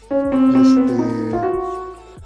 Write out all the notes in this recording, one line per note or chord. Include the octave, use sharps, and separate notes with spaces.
C#4
C4
C4
B3
D#4
F4
F#4